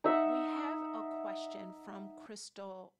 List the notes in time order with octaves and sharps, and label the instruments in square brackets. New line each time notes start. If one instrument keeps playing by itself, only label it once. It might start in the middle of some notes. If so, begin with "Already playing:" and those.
[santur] D#4 E5 F#5